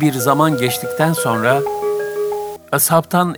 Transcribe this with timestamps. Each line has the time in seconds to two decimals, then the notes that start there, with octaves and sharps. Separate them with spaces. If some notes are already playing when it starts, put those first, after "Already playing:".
0.03 F#5
0.20 B4
0.36 B5
0.52 B4
0.68 F#5
0.84 B4
1.01 B5
1.17 B4
1.34 D5
1.50 G#4
1.66 G#5
1.82 G#4
1.99 D5
2.16 G#4
2.32 G#5